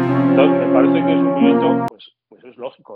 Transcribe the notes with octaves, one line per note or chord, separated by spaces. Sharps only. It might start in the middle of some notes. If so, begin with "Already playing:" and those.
Already playing: C3 F3 C4
C#4
A#3